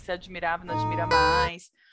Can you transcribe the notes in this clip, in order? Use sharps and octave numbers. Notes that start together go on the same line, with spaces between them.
A2 D#4
D2 B4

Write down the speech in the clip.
você admirava, não admira mais.